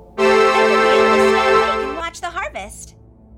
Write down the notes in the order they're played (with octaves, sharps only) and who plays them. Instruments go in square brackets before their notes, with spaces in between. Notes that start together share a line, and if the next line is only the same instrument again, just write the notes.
[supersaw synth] A3 G4 A4 C5 E6